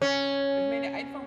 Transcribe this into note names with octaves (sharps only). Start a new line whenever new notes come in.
C#4